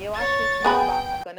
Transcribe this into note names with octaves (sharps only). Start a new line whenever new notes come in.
C#5 A6
B3 G#4 G5 B5